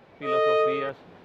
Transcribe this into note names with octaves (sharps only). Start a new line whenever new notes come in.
A4 D#5